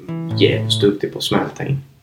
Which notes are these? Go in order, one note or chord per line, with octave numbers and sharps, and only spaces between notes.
E3
A2
A2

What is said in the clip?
jävligt duktig på att smälta in.